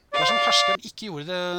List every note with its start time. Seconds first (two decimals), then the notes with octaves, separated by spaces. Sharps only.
0.13 D5 F5
0.21 C5
0.28 D5